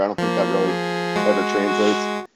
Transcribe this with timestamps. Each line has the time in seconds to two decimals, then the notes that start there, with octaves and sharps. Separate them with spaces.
0.18 F3 A#3
0.68 G#4
1.16 G#3 F#4
1.65 F#4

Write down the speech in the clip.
I don't think that really ever translates.